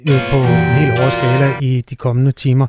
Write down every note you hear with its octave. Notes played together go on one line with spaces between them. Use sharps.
G#2 B2 A#3 F4 B4 C#5
F#2 A#2 E3 F#4 G4
F4 A#4 D5
G3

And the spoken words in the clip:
øh, på den helt hårde skala i de kommende timer.